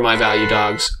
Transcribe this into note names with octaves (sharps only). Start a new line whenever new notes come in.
A4 B4 F#5 B5 C6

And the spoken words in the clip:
my value dogs,